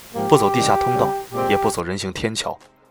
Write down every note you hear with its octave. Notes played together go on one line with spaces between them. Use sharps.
G#2 F3 A#3 G4
C3 D#3 G3
C#3 G3 C4
A#2 G#3 C4 G4